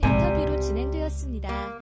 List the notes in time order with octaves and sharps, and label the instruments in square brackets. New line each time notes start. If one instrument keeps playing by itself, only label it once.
[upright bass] A#1 G#2 [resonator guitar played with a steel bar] C3 G3 G#5
[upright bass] C#2
[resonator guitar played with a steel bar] A#3